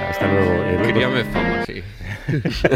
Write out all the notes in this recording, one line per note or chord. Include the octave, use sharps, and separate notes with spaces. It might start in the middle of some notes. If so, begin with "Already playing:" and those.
Already playing: G3
C#3 G#3 D#4
C#3 G#3 D#4
A#2 F3 G#3 A#3 C#4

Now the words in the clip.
Hasta luego. Eh, Queríame fama, sí.